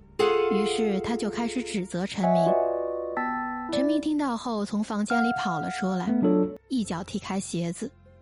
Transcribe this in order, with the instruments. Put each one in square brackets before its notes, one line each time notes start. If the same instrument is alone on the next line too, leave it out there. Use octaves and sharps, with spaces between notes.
[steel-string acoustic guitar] F4 G#4 A4 F5 F#5
[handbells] C#5 D#5 E5 F#5 G#5
F4 F#4 B4 D5 D#5
B3 G5 A5 E6 A6 B6
E4 D5
[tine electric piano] F5 F#5 F6
A3 B3
F#3 D4 F4 A4 C#5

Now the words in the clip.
于是他就开始指责陈明。陈明听到后，从房间里跑了出来，一脚踢开鞋子。